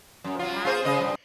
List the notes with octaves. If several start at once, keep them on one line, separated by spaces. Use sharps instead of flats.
F#2
F#3 F4
F4 G#4 C5
C#3 D#5
G2